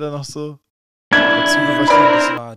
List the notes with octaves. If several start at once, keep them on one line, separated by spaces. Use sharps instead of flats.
D4 E4 G#6
C4 A#4 D5 B5